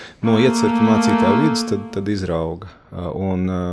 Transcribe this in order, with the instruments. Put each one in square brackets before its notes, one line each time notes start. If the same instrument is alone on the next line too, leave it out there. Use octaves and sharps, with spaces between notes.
[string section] A3 A#3